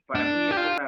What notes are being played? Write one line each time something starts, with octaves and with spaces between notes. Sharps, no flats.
D4
G4
F4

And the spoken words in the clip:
para mí es una